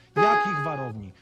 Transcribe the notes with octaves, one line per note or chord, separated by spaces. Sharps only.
G#4